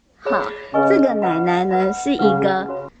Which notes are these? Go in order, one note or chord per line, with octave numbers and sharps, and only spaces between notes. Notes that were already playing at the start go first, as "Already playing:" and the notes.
G#4 C#5 B5
C#3 B4 D#5 G#5 C#6
B4 F#5 B5
B4 F#5 B5
C#3 B4 F#5 C#6
F#4 C#5 B5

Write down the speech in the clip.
好，这个奶奶呢是一个